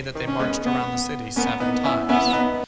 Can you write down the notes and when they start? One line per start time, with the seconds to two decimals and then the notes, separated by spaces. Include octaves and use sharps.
0.15 D#3
0.27 C#4
0.39 G#3 B3
0.64 B3
1.36 A#3 B3 C#4
1.60 B3 D#4
1.73 B3
1.85 C#4 E4
2.09 B3 C#4 E4
2.33 B3 D#4